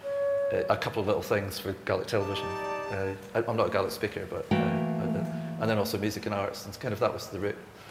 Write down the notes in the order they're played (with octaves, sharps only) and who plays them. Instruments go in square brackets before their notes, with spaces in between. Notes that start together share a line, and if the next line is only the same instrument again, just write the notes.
[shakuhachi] C#5
[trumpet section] D#4 D5 [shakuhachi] G4 [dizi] A5
[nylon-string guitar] E3 A3 A#3 F#4 G5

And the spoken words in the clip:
a, a couple of little things for Gaelic television. Uh, I, I'm not a Gaelic speaker, but I, I did. And then also music and arts, and kind of that was the route.